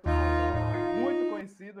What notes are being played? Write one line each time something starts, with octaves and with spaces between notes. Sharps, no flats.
D#2 D#4 F4
A2 D#4
F4